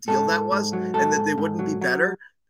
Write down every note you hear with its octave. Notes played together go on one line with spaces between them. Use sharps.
G#2 A4
G#2
G#2
F#3
G#2 A4
G#2
G#2
F#3
F#3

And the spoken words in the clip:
deal that was, and that they wouldn't be better.